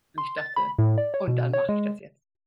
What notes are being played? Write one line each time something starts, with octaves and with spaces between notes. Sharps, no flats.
C6
A6
B5
A2
D5
C#5
B2
C#5
G#3